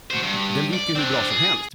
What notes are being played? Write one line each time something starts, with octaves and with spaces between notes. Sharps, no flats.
F#4 C5
G2
D5
C4 D4
G#4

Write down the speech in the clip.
den gick ju hur bra som helst.